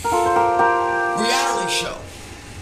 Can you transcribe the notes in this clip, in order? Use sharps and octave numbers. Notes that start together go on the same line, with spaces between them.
A#4
F4 A4
C5
G4 A#4
G4 A#4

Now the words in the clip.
reality show.